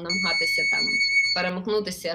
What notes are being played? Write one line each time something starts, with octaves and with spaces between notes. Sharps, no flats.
C#7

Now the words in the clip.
намагатися там перемкнутися,